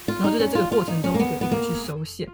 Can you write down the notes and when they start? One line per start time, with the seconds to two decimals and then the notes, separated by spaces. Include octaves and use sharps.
0.08 F4
0.24 D#4
0.40 C#4
0.55 F4
0.72 F4
0.88 D#4
1.04 C#4
1.14 A#3
1.20 B3
1.41 B3
1.52 A#3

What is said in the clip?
然后就在这个过程中一个一个去收线。